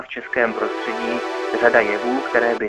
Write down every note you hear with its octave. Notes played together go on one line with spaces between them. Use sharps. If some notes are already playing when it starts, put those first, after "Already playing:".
E4 F#4 G4 A4 B4 D5